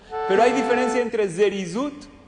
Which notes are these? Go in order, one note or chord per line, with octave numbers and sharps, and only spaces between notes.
A4 F#5
B3 G4 F5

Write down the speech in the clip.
Pero hay diferencia entre zerizut